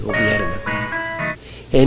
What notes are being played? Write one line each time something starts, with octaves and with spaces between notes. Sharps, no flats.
C#5
F#2 C#3 F#3 C#4 D#5
C#5
B1 A2 G#3 D#4 B4
E4
D#3 F#3 A3 D#4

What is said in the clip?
gobiernan. Es